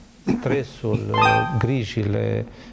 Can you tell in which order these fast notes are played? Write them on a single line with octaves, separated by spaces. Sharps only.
C6 A5 D#6 G5